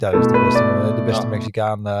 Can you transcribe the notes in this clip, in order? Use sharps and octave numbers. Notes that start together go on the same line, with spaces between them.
B2 A3 E4 A4
B4
D5